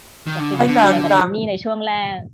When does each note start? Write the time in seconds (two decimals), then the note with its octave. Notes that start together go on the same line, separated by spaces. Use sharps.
0.27 D#3
0.40 D3
0.53 C#3
0.68 D3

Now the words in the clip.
กับฟิลิไอ้เซีนางยกับดับิงนนี่ในช่วงแรก